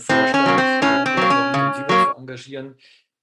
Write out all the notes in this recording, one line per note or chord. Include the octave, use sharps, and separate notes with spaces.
A2 C4
C#4
F#3 A#3
C4
A2 C#4
C4
F#3 A#3
C#4
C#3
F#3 A#3